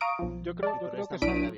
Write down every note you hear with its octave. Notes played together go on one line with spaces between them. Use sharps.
F5 A#5 C#6 D#6 D7
B1 F3
D5 A5
B1 D4 E4 B6 D7 D#7